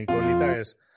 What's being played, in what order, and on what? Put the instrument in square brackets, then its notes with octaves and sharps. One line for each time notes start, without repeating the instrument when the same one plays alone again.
[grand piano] F2 F4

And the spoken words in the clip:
incógnita, es